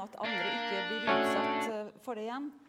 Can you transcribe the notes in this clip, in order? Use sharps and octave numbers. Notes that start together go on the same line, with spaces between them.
A#3 D4
A3 C#4 F#4 A4 C#5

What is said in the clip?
at andre ikke blir utsatt eh, for det igjen,